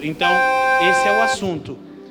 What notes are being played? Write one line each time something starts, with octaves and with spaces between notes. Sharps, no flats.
C5 G5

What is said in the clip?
Então, esse é o assunto